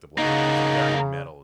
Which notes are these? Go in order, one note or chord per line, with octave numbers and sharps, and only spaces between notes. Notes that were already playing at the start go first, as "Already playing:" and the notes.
C#3 A#3 D#4 F#4